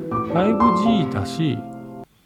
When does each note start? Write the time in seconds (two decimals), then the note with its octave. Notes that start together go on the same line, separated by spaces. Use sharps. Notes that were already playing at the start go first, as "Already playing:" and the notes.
Already playing: E3
0.11 A2 D6
0.30 D4
0.36 E6
0.48 F3
0.60 C6
0.67 A3
0.85 C3 F5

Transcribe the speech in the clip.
5G だし